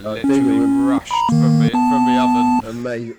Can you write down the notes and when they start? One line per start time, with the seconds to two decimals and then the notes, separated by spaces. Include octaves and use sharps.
0.24 C#4
1.11 A#5 B5
1.29 D#3 A#3
1.74 B3 A5